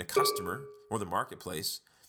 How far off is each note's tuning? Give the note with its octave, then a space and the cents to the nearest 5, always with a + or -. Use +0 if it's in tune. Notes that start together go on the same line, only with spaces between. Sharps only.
G#4 +5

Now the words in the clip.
a customer or the marketplace